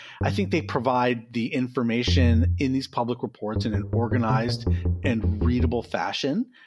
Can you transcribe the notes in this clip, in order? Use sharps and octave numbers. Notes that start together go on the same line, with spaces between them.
G2
F2
G2
G2
G#2
G#2
C3
A#2
F2
F2
G2
F2
E2
E2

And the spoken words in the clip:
I think they provide the information in these public reports in an organized and readable fashion